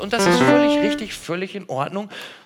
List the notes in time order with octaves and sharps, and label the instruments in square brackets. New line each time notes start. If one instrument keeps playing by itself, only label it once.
[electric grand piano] G3
F3
B3
C3
D4